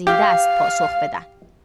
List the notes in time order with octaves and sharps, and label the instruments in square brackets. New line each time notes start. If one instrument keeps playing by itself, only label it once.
[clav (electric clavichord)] G4 [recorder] F5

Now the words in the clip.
این دست پاسخ بدن.